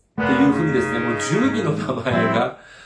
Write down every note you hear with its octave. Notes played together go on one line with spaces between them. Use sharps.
F1 C#2 A#2 A3 B3
C#3 D#4
G#2
A2 F3 G3 C4 E4